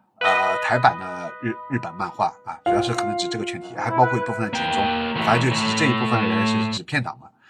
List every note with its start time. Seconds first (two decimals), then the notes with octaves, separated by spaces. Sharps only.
0.21 B4 D#5
2.66 F4 F5
3.58 F#2
3.71 G#2
3.89 E4
4.02 B4
4.53 A#3 G5
5.16 E3 A3
5.51 A2 A3